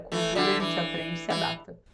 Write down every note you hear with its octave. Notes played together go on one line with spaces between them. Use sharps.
E3 A3
D3 G3
E3
E3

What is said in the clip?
Cultura a gente aprende e se adapta.